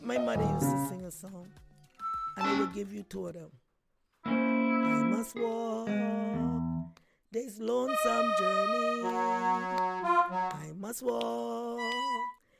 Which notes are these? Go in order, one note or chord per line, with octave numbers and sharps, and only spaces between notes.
D#5
D#1
C#3
E6
C#4 A5
A#3 C#4 E4 C5
G#4
G#3
E2
D#5
F#3
F4
F#3
B5